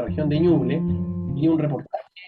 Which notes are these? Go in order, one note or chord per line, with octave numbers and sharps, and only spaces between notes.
F#2 F3
F3
C#3
F3
F#2
C#3